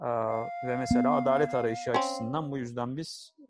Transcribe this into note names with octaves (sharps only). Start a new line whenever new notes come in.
F5
B3
C4 C#4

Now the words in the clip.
Ve mesela adalet arayışı açısından bu yüzden biz